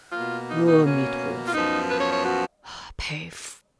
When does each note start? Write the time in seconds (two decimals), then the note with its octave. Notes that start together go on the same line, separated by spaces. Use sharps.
0.13 B2 A#3 F4
0.48 D#4
0.66 D#4
0.84 C#4
1.47 F4
1.54 F#2 F3 B3 D#4
1.89 B4
2.00 C#5
2.13 C#5
2.24 F#4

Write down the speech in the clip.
阿弥陀佛，佩服。